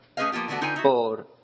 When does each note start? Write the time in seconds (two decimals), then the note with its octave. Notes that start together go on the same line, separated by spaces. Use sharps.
0.17 A3 C#4 G#4 B4 D#5 F5
0.32 F3 A#3 B3 F4 G4
0.48 D3 E3 A3 B3 D4 F#4
0.61 D3 D#4 F4 B4 G5 G#5
0.76 D#4 E4 F#4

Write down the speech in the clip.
por